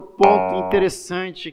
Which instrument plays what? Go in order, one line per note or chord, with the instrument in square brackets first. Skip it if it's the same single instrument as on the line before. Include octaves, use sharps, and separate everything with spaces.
[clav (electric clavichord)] F#2